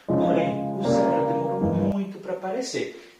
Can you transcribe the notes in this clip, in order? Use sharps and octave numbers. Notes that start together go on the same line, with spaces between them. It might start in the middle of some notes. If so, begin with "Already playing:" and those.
C#3 F3 G#3
C#3 G3 A#3
G1 G2 E3 G#3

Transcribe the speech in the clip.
porém, o zero demorou muito para aparecer.